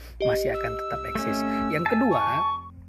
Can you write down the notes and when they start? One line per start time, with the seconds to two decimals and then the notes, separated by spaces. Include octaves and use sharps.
0.20 G4 D#5
0.53 E6
1.15 A3 C#4
1.86 G#5 A5
2.10 C#6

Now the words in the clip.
masih akan tetap eksis. Yang kedua,